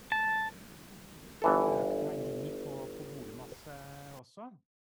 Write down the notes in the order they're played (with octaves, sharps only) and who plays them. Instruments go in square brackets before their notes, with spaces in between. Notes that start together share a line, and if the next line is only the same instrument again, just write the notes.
[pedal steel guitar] A5
[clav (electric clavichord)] G1 E3 A4